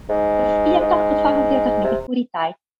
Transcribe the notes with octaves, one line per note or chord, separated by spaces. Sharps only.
G#2
G#2
C3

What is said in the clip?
So 40 tot 45 minute voor die tyd,